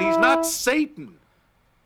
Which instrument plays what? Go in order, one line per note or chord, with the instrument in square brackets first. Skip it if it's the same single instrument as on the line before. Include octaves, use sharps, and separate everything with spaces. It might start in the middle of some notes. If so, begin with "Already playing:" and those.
Already playing: [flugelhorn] E4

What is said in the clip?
He's not Satan.